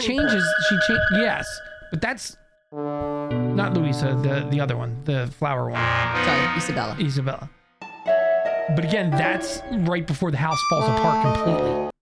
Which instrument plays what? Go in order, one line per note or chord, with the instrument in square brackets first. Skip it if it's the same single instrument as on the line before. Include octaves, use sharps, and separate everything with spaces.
[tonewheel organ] D#5 F#6 G#6
[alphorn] D3
[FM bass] B2 [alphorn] D3
[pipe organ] F2 A#2
F3 B3 D#4
[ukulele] A5
C#5 E5 F#5
A#4 D#5 A5
D4 E4 G4
F4 C#5
[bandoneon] D6
A3
D#5
D2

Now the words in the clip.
changes. She change. Yes, but that's not Luisa. The the other one, the flower one, sorry isabella Isabella. But again, that's right before the house falls apart completely.